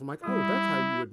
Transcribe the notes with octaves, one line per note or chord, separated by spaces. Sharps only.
G3 E4 D#6